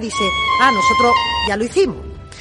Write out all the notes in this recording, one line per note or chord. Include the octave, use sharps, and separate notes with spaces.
C#6
C6
C6
A#5